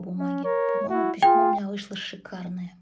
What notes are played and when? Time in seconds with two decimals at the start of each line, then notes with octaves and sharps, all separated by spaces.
0.16 C#4
0.44 A#4 C#5
0.89 E4 F#4
1.23 F4 G#4 G5